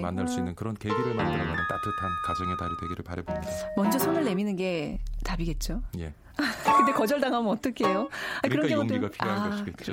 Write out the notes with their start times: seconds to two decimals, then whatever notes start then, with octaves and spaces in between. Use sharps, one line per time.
0.11 B3
0.89 A4 A#4 C6
1.19 D#2 F4
1.54 D#6 G#6 A6
3.28 F#3 D#5
3.45 D#5
3.84 F#3 E4 B5
3.99 G#1 F#3 G4
4.93 D1
6.65 D3 C#5 A5 C#6
7.83 C4 D#4 C#5 C#6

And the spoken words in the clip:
만날 수 있는 그런 계기를 만들어가는 따뜻한 가정의 달이 되기를 바라봅니다. 먼저 손을 내미는 게 답이겠죠. 예. 근데 거절당하면 어떡해요? 아, 그러니까 그런 용기가 필요한 아, 것이겠죠.